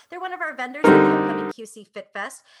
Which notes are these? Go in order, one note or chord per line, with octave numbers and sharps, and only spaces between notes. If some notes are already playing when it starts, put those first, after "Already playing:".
D3 G3 C4 D#4 A#4